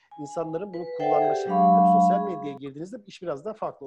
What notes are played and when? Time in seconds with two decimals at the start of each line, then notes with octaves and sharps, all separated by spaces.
0.11 G#5
0.74 B4
1.00 A4 C5 D5 E5 F#5 G5
1.22 G4 G#4
1.47 F#3 G#3 D4 F5 B5 C#6
2.11 G#4